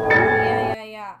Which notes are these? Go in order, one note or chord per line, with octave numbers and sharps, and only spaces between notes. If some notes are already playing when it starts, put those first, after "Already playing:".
Already playing: A2 G#6
A6 C#7